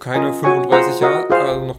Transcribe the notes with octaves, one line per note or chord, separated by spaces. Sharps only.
C#4 F4 A#4 D#5 G#5
F#4 C#5 G#5 C#6
F4 G#4 C5 F#5 A#5
F#4 A#4 D#5 F#5
F4 G#4 C5 F5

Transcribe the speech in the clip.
keine 35 Yards, also noch